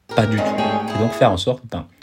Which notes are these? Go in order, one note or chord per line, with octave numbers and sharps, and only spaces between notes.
G4 A#4
D3 D#3 G#3 C4 C#4
G#2 A3 G4 G#4 C#5 G5
E4 G#4